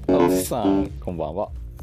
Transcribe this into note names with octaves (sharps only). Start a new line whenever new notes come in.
F#2
F2
F#2
G2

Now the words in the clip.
あ、おしさん、こんばんは。